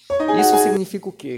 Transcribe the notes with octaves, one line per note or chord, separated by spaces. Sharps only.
C#5
D#4 D#5
G#4 G#5
F#4 F#5
G#4 G#5